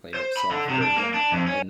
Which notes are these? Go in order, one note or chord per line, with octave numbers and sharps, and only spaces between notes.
C5
B5
D3
C3
D4
A#3
D4
F2
C#4